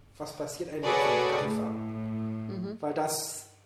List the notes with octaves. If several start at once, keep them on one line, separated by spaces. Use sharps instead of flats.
F#4 G#4 A4 B4 C#5 D5
A2